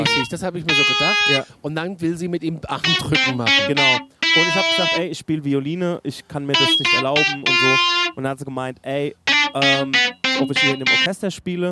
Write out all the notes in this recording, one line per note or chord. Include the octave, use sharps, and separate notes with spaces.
A#4
G#4
F#4
C4
C#4
D4
E4
E4
F4
G4
F4
C#4
D4
C#4
B3
C4
C4
C4